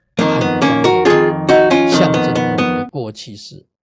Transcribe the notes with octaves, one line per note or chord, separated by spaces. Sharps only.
F2 D#3 A#3
B3
A#3 C#4
F#4 A#4
F2 D#3 F4 G#4
D#4 F#4
C#4 F4
F2 D#3
B3
B3
B3